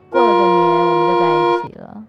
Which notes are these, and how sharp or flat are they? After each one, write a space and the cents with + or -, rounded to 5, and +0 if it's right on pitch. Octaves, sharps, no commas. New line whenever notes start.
F4 +0 A#4 +30